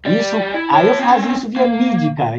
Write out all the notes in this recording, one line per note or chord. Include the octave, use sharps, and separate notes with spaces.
G3 D5
E4
C#5 A5
C4 C#4
A#3